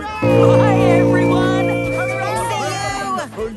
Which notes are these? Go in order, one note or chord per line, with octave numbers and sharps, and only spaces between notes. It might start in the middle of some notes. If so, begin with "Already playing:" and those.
A#1 A#2 C5